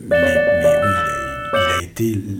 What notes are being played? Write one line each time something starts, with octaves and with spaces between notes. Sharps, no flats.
D5 F#6 A6 C#7 E7 G7
C#5
D5
D5
D5
E6 A6 E7
C#5 D6 G6 C#7 F#7